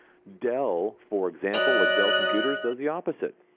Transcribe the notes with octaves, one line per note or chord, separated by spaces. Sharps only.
F#3 D5 D#5 F#6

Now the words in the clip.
Dell, for example, like Dell Computers, does the opposite.